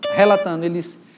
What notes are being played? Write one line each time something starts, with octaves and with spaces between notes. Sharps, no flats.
D5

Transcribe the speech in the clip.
relatando, ele disse,